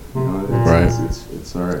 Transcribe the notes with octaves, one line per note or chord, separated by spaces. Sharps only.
C3
A#2